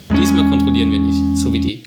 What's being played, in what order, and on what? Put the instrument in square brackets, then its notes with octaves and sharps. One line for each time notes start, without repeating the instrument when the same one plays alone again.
[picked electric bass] E2 G#3 A#3 C#4